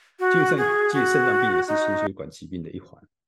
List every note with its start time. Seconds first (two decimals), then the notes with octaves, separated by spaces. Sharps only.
0.19 F#4
0.58 G#4
0.94 F#4
1.68 D#4